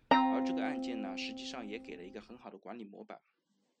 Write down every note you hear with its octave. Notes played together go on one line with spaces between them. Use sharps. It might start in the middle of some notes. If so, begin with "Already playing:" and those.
C4 F4 A#5